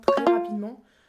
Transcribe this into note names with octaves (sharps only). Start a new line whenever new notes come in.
C#5
C#4
F4